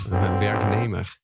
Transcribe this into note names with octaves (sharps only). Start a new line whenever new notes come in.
B1 D3 C4
B1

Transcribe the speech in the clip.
een werknemer.